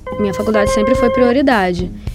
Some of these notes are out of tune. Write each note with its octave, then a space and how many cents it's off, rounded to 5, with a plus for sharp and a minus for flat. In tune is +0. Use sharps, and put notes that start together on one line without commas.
C5 -35
C5 +20